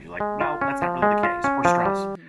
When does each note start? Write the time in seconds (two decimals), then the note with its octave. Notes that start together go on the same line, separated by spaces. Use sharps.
0.20 G#3
0.41 F4
0.61 C#4
0.82 F3
1.02 G#3
1.23 F4
1.44 C#4
1.65 F3
1.85 G3